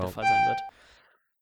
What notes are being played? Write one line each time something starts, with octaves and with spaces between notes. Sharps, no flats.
G5